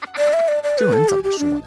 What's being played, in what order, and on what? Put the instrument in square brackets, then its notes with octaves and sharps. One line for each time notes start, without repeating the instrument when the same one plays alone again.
[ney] D5
E5
D5
D5
B4
A4
G4
G4
D4